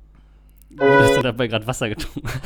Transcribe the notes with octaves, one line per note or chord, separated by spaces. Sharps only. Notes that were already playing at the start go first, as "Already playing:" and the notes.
C#3 B4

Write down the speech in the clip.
Gut, dass du dabei gerade Wasser getrunken